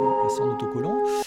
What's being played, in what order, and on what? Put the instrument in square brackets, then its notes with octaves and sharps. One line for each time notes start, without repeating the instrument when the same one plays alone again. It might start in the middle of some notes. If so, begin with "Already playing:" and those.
Already playing: [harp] C4 [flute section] G#4 A#5
[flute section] G#4
G#4